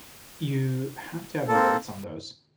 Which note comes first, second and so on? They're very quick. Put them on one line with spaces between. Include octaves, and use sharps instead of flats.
A4 A#3 C4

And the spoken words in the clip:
you have to have alerts on those.